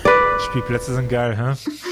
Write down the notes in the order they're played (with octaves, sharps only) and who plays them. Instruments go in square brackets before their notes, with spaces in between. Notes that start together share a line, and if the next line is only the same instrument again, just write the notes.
[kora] B4 D5